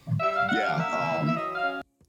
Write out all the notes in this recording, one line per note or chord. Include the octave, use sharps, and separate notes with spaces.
G3 E5
F5
G3 F#5
F5
A#3 E5
E3
E5
F#3 D#5
F5
C#4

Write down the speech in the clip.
Yeah. Um,